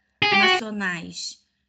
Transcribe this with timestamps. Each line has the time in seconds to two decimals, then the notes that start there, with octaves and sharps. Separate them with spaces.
0.22 G#4
0.32 G4
0.43 F#4